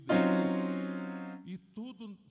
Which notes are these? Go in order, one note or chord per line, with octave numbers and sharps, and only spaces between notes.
F#3 C4 C#4 D#4 F4